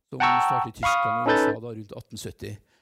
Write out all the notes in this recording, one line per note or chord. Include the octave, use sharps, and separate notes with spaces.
F#5 G5 A5 A#5 C#6 E6
F5 B5 C#6 D#6 F6
C#4 D#4 A4 B4 G6 A6